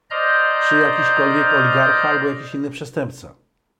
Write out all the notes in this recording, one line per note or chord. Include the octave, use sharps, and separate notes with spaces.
C5 D5 D#5 A#5 F6 G6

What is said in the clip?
czy jakiśkolwiek oligarcha albo jakiś inny przestępca.